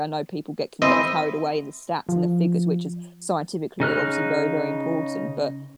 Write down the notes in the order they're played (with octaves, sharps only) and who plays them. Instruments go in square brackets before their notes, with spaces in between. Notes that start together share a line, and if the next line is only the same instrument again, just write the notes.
[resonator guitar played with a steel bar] E3 C4 B4 [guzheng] D#5
[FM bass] F3
[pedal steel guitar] C#3 D#4 F6 F#6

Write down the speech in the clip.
I know people get can get carried away in the stats and the figures, which is scientifically are obviously very very important, but